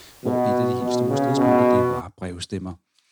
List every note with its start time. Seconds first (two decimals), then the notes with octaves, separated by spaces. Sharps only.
0.24 B2
0.80 B2
1.09 C#3
1.37 B2